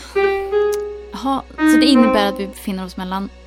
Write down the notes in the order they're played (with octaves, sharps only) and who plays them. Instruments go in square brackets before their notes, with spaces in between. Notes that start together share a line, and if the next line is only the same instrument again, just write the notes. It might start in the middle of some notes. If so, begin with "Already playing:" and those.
[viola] G4
G#4
D#4
C4